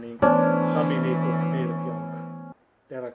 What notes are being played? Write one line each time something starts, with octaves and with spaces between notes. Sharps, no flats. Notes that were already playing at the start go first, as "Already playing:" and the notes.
E3 A3 B3 C#4 D4 C5